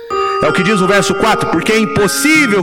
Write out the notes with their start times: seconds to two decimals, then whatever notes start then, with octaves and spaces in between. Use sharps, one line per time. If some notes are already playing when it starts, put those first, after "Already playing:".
Already playing: A#4
0.10 G4 D#6
0.29 D#6
0.48 G4 F6
0.86 G4
1.23 A#3
1.60 C#4
1.98 C#4 G6
2.16 F6
2.35 F3 F6